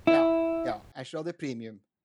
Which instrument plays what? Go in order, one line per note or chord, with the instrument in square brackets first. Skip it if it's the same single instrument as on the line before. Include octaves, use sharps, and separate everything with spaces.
[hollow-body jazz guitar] E4